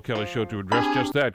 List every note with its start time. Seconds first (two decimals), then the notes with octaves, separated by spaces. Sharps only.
0.15 F3
0.72 C4 D4 G4 G#4 G#5 B5